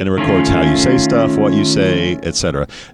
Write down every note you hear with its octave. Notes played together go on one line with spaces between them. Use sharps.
D#3 A3 C#4 F4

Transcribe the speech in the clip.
and it records how you say stuff what you say etc